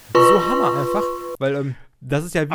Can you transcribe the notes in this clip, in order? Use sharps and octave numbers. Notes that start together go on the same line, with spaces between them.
F4 B4 C6 C#6